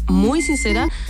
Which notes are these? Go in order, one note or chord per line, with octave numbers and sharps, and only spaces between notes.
C#4
C7
E4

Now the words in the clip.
muy sincera,